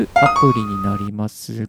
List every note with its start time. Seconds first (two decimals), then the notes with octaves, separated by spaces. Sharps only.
0.16 F5
0.26 D#6
0.36 C#6